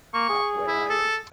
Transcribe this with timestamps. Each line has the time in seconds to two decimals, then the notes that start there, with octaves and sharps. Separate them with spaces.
0.14 A#3 C#6
0.29 G#4
0.67 E4
0.90 A4